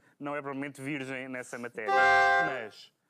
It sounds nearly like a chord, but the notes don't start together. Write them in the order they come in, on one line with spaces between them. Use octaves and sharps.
G4 C5 F5